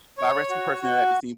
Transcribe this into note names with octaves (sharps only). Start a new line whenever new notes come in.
C#5
F#4
F#4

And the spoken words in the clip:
by rescue personnel at the scene,